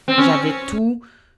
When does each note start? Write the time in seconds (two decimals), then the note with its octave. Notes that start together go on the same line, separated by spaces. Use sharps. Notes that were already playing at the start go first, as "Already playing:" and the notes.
0.08 C4
0.18 C#4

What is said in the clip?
j'avais tout